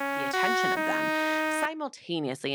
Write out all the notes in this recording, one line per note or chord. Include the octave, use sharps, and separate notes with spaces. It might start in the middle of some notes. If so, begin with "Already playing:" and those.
Already playing: C#4
F#4
D#4